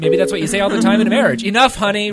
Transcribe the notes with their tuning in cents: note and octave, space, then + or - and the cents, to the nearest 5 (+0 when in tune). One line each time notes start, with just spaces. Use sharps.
C#4 -15 G#4 +10 B4 -15
F#3 +0 A#3 -30 E4 +0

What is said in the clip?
Maybe that's what you say all the time in a marriage. Enough, honey.